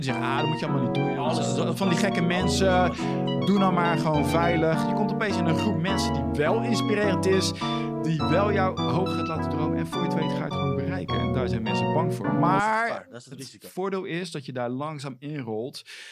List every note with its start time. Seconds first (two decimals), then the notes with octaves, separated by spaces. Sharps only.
0.08 B2 A#3 E4 G5
0.38 A#5
0.66 C#3 F#3 B3 E4
0.95 G5
1.24 B2 F#3 A#3
1.82 B2 G3 A#3 D6
2.11 C#6
2.40 E2 C#3 G3 B3 B5
2.69 C#6
2.98 C#3 F#3 B3 E4
3.27 B5
3.41 C#6
3.55 D3 G3 B3 E4 C#6
3.85 A#5
4.14 E2 C#3 E3 A#3 D4 G5
4.28 G5
4.42 F#5
4.71 D3 G3 A#3 D4
5.29 G2 F#3 A#3 E4
5.58 A#5
5.87 E2 D3 A#3 C#4 E4 B5
6.45 B2 A#3 C#4
6.74 C#6
7.03 G2 E3 G3 C#4 E4
7.32 D6
7.61 D3 A#3 E4 D6
8.19 F#2 D3 A#3 E4 E6
8.77 G2 E3 B3 E4 D6
9.06 E6
9.35 F#2 E3 B3 E4
9.92 C#3 F#3 B3 D4 D6
10.22 B5
10.50 F#2 C#3 F#3 D6
11.08 E2 B2 F#3 A#3 C#6
11.66 B2 F#3 A#3 A#5
12.24 C#3 E3 A#3 D4